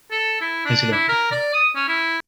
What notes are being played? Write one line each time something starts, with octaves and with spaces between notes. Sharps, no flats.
A4
E4
D4
E4
A#4
D5
D#6
C#4
E4